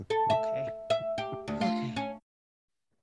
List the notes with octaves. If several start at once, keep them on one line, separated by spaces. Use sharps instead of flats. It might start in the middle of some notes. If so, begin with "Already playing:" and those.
A4
E5
E5
G4
D2
F4
C#4